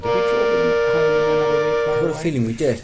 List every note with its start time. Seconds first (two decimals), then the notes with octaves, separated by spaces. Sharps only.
0.03 A#4 D5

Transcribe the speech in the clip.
Did we draw with them at home and then have a replay? I've got a feeling we did.